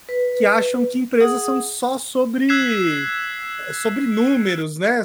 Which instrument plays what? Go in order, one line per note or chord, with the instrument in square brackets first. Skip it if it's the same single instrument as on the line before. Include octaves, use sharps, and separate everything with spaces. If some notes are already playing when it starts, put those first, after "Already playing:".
[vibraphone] B4
G#4 F#5 D#6
[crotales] E6 F#6 G#6 B6 C7 E7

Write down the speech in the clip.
que acham que empresas são só sobre sobre números, né?